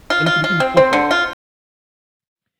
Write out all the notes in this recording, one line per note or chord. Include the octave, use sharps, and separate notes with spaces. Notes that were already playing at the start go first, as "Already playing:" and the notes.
F4
F4
F4
C4
C4 C5
D3
F4